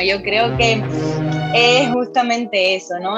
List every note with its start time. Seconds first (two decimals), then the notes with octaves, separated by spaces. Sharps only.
0.21 C3
0.74 D#3
1.19 F#5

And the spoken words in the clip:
Yo creo que es justamente eso, ¿no?